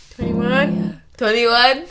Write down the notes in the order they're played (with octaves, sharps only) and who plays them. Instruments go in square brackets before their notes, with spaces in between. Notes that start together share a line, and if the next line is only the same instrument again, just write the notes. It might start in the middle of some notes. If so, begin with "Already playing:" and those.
[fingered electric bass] G#2 F3